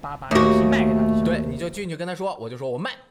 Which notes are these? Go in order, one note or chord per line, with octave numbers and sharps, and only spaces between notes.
D#2 A3 F#4